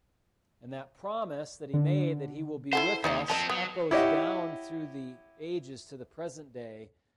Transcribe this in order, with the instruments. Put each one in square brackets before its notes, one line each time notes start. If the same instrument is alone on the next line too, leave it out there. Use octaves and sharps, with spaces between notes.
[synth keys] D3
[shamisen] E4 A4 F#5 [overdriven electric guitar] C5
[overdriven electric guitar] D#2 [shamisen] D#4 D5 D#5
[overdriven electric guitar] F3 C4 [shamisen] D#5 A5
[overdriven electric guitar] F#3 [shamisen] B3
[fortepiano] E4 G4 C#5 D#5 F#5